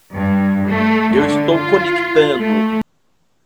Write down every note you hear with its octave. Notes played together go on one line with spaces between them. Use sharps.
G2
A3
D3
F4
A3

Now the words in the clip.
eu estou conectando